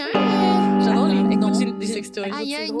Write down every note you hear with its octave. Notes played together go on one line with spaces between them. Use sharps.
G3 B3 D4 G#4